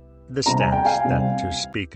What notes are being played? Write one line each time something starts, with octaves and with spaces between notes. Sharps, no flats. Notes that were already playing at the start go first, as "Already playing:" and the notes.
C3 G3 C4 A#5
G#5
G5
F5 G#5
C3 G3 C4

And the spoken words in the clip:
the stance that to speak